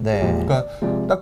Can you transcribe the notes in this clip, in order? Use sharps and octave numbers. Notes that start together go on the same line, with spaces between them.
G#4
A#2 F3 G#3 G4
D5
C3 F3 G#3 D5